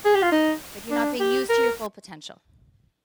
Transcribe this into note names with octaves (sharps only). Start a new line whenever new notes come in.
G#4
G4
F4
D#4
D4
G4
A#4